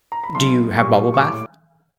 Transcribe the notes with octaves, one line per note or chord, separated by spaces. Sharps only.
A#5
B5
B1 C6
A#2 G3 C#6
C#6
A2 D6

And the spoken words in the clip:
Do you have bubble bath?